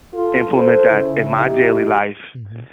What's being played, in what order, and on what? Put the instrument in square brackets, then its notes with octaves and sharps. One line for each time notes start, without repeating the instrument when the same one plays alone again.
[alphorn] F4 [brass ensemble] A4
[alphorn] C5
[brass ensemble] C#3 [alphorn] E4
[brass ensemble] A#1 D#4 G4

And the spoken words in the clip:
implement that in my daily life, mm-hmm.